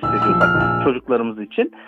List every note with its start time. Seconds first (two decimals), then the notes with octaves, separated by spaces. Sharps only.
0.02 A#1 E6
0.22 E6
0.28 F3
0.41 F6
0.55 A#1
0.60 E6